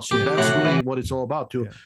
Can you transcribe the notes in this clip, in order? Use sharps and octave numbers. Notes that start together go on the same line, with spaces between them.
G4
A2 F#4
E3